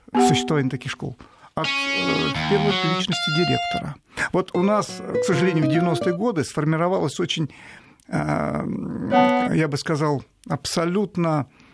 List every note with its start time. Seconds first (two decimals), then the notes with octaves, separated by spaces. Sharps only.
0.15 B3 G4 F#5
1.65 C#4
2.36 D#2
2.70 F#3
3.13 F5
4.54 C5
4.89 F#3
5.15 B4
5.33 F3
5.62 D#4
5.74 F4
6.01 D5
9.12 B3 C#5 F#5 A5